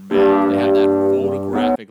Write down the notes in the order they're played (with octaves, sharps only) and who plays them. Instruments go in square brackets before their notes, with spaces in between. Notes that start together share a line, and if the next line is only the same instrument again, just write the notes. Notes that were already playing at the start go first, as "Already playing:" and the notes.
[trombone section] G2 [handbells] A#3 D4 G4
[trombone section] G2
G2
[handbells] B3 D#4 G#4 C#5 F#5